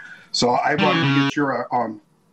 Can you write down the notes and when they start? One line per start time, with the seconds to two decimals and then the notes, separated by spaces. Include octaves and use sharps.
0.79 G3
0.83 F#3
0.93 E3
1.02 C#3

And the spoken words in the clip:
So I wanted to get your uh, um,